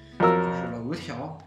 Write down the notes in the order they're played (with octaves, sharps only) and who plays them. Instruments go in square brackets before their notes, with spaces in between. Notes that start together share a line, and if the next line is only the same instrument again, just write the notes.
[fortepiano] F2 F#3 A#4 E6